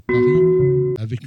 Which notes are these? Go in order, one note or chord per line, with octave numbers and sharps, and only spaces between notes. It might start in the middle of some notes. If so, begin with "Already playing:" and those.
B3 F#4
E3
C#3